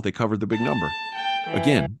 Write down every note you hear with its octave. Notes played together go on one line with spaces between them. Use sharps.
A5
G5
E3